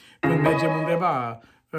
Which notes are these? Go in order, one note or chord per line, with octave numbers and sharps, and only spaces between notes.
F1 C#3 F4 G#4 A#6 E7
E4 C#5 D#5 G#5 B5